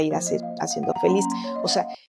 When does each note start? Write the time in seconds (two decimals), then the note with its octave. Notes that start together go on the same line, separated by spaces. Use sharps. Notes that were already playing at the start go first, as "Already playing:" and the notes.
0.11 F3 A#3 F4 C5
0.27 D#5
0.43 F5
0.59 F#5
0.71 F5
0.83 F#5
0.95 A#5
1.08 F#3 A#3 C#4 C6
1.19 A#5
1.32 C6
1.44 C#5
1.56 D#5
1.67 F#5
1.72 F5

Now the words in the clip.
ir haciendo feliz. O sea,